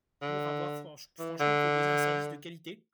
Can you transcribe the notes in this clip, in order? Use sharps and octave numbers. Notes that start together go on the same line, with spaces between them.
D3
E3
D3